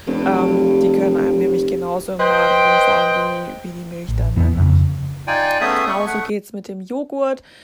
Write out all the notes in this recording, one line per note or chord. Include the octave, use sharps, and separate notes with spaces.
F1 G2
B4 C5 D#5 G5
A1
E2 E3 B3
F2 C#3
D#4 F4 D5 G5 G#5
A3 B3 C#4 G#4 E5 D#6
C#6
A3 F#5